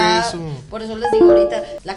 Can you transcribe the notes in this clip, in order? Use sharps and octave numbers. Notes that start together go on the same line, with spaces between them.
G#5
A4
F4
D5